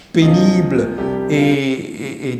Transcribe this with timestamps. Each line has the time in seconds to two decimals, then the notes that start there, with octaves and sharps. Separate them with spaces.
0.21 D2 C3 F3 D#5
0.98 C2 C3 G3 G4
1.36 F4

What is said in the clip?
pénible et,